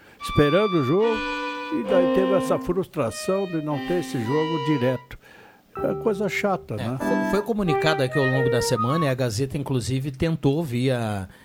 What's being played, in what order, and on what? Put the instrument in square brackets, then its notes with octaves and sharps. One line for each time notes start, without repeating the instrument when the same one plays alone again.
[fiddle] D6
D4 B4
[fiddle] A#3 C4 [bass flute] C5
[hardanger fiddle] D#5
C4 G4
A#4 B5
[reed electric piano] D2 G4 E6
[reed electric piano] G3 B3 D4 [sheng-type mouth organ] E4 A5
[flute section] G4
D#5
A#4
D#6
C#6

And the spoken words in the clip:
esperando o jogo. E daí teve essa frustração de não ter esse jogo direto. É coisa chata, né? Foi, foi comunicado aqui ao longo da semana e a Gazeta, inclusive, tentou via,